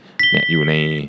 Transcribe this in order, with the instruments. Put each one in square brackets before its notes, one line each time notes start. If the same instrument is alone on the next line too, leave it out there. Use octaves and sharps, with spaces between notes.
[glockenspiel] B6 G7